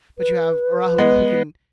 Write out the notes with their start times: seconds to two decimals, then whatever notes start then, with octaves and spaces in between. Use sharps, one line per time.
0.19 B4
0.98 G#3 B3